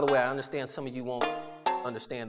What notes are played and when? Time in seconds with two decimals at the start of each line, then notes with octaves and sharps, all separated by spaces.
0.08 C4
1.21 D#3 F4
1.66 F#3 C4 A5